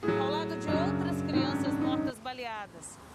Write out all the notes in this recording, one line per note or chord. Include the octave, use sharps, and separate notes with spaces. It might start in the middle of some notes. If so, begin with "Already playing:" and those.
A2 G#4
F#3
F#2 C#3 F#3 D4
G#2 D#3 F#3 C4
D4
C#4
D4
D#4